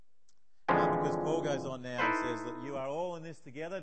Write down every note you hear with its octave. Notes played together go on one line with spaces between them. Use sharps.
F2 D3 E3 F3 G#3 C#4
D#4 E4 A4 B4 C5